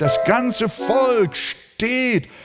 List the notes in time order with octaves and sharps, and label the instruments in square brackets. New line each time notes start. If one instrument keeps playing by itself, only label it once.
[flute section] A4 C5 D#5 F#5 [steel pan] E5
[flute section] C#4 F#4 B4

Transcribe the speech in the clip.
Das ganze Volk steht